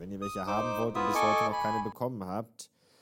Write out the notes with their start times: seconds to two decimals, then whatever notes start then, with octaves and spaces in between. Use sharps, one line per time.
0.22 D#6
0.47 D#4 C5 D6
0.95 B3 E4 F4 E5 D#6
1.15 A4 D#5 G#5 C#6 D6
1.52 G#5 B5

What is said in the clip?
Wenn ihr welche haben wollt und bis heute noch keine bekommen habt,